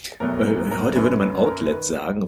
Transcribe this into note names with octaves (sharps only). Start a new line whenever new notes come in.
F1 E2 B2 F#3 A3 A#4
A#4
F#2 D3 F#3 A3 C#4 B4
B4
A#4
D#3 B4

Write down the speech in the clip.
äh, heute würde man Outlet sagen.